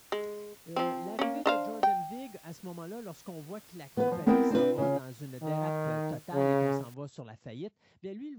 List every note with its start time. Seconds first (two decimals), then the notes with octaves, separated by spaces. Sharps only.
0.12 G#3
0.76 F3 C4
1.19 A#3 C#4
1.46 D4 C5 F5
1.83 G5
3.97 B3 B4
4.12 F3
4.26 B3 C4 E4 A#4 D#5 G5
4.51 C4 D4 F4 B4
4.78 C#3 F4
5.42 D#3
6.33 C#3